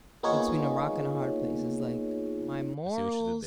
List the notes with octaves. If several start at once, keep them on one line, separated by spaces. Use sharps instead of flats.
A#3 B3 D#4 F4 G#4 C#5